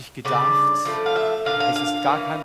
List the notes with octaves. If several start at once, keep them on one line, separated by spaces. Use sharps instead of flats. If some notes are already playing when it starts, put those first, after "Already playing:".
C#3 G3 D4 D5
F3 A3 E4
F5
E5
A#2 G3 D4 F4 F5
F5
F5
E3 A#3 C#4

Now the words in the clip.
ich gedacht, es ist gar kein